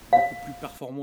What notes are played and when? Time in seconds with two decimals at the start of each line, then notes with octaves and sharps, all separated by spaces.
0.13 F5